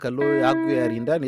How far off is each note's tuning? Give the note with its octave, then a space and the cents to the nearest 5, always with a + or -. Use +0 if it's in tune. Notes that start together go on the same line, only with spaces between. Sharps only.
E4 -25